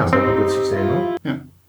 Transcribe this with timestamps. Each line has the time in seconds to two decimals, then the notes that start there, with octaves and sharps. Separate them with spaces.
0.13 C4 D#4 G4
0.71 E4 F4